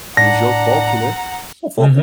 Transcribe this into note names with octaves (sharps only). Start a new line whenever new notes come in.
A2 D4 F#5 A#5 A#6